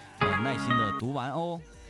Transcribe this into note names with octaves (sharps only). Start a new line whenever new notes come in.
C#3 G#3 C#4 G#4
G#4
A#4
D#5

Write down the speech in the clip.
呃，耐心的读完哦。